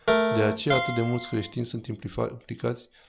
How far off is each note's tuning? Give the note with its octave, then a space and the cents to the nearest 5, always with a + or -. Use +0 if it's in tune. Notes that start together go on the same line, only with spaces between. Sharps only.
A3 +0 A#4 +0
F5 -15 C6 +0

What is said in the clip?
De aceea atât de mulți creștini sunt implicați